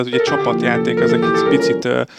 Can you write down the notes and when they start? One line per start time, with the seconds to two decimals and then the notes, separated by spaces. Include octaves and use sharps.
0.13 A#4
0.20 A4
0.27 D3 G4
0.38 G4
0.50 F3 A#3
0.62 G4
0.74 D3 A4
0.97 F3 A#4
1.03 A#3
1.09 A4
1.22 E3 G4
1.34 A4
1.46 G3 C#4 F4 A4 A#4
1.60 A#4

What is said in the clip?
az ugye csapatjáték, az egy picit uh,